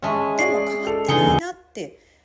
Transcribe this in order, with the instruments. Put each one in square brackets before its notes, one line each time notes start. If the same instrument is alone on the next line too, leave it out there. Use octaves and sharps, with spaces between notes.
[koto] G#3 C#4 [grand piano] E5 A5 C#6
[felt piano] G#4 D5 [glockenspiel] C7
[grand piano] A4 A5 F7
[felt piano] D3 E3 [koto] G#3 D#4 G#4 [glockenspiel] G#5 C#7 G7
[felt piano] E1 A#3